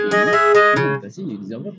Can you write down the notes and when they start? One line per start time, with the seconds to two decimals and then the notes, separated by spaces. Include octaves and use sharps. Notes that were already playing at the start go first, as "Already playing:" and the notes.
Already playing: G#3
0.11 G#4 D#5
0.27 D#5
0.33 G#3 E5
0.55 G#3 D#5
0.76 C#3